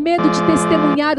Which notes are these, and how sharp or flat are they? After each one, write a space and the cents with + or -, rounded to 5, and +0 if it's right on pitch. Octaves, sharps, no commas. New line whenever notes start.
F3 -15 G#3 +40 D5 +0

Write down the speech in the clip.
medo de testemunhar